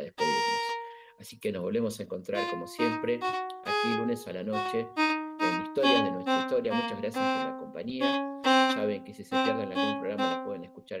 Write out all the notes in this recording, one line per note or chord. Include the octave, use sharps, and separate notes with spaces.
A#4
F4
D#4
F#4
G#4
F#4
D#4
D#4
C#4
C4
A#3
C4
C#4
C4
C4
C#4
C4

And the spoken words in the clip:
despedirnos. Así que nos volvemos a encontrar como siempre, aquí lunes a la noche, en Historias de nuestra historia. Muchas gracias por la compañía. Saben que si se pierden algún programa lo pueden escuchar